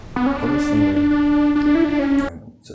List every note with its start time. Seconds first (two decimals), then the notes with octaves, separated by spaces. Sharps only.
0.16 B3
0.26 C#4
0.37 D4
0.96 D4
1.11 D4
1.56 D4
1.66 D4
1.75 E4
1.84 D4
1.99 C#4